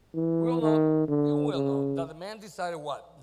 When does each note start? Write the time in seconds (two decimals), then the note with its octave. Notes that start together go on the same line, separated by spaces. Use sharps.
0.15 E3
0.62 D#3
1.08 D3
1.53 C#3